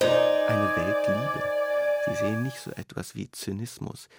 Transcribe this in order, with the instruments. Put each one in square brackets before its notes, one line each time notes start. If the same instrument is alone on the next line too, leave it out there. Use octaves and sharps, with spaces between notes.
[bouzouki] D#4 [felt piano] C5 [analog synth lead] D5 [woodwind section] G#5